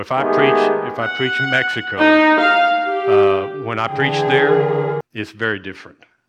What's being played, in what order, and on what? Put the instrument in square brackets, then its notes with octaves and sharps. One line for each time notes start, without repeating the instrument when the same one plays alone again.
[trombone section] D#3 G#3 A3 B3 G4 G#4
[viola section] F#5
D#4
F5
G4
[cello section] D3 E3 G#4 [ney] G5
[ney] A#4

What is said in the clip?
If I preach, if I preach in Mexico, uh, when I preach there, it's very different.